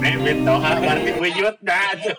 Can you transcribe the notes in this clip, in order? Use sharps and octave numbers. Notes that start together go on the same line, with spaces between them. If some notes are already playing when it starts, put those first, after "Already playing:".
Already playing: C3 D4
G3 F4
D#4
C3
G3 F4
A#3
D#4
F4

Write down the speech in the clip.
Nih mitoha berarti wujud dah.